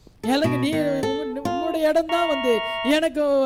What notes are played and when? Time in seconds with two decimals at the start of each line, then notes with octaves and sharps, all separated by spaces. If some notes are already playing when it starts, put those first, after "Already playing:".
0.23 A4
0.44 B2
0.73 D#3
1.03 A4
1.45 F4
2.09 E5 A#5 C#6 F6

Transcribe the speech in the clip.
எனக்கு நீ உங்க- உன்னுடைய இடம் தான் வந்து எனக்கு